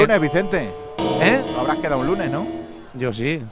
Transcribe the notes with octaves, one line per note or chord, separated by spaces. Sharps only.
D3
C2 A2 D3 D#3 F#3 A#3
E2 D#3
E2 A#2